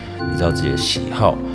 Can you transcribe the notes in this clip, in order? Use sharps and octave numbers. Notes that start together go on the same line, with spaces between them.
F2 A2 D3 C4 F4 F#6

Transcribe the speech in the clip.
依照自己的喜好